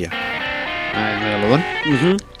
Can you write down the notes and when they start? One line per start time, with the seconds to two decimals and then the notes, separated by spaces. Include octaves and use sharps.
0.13 A#3 C4
0.33 D#4
0.40 C4 D4
0.66 D#4 F4
0.93 F4 G4
1.16 G4
1.21 F#4 G#4
1.75 A4
1.83 A#4
1.91 G4 A4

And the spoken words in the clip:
ya. Ah, el megalodón. O